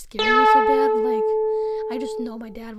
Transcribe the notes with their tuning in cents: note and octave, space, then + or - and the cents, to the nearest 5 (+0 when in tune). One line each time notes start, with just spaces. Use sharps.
A4 -20